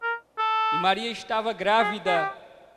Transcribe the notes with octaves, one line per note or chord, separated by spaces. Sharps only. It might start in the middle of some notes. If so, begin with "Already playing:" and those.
A#4
A4
G#4
G#4
G4